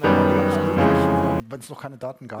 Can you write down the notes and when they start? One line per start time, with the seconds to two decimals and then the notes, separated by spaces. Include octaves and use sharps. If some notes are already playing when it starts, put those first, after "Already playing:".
0.03 F#2 D#3 G3 B3
0.76 F2 C#3 E3 G#3